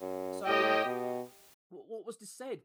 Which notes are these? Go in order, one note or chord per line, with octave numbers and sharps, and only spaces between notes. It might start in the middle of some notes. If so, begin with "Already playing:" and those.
Already playing: F#2
A2 G4 D#5 G5
B2